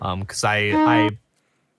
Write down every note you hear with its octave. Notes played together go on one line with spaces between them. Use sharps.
D#4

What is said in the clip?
um because i i